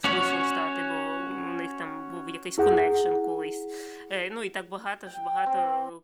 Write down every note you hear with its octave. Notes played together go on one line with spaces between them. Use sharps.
C#4 F#4 C#5
E4 G#4 F#5
G5
C4